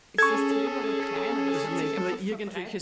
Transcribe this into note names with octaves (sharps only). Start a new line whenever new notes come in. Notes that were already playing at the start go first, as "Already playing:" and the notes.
C#4 G#4 A4 C#6 G#6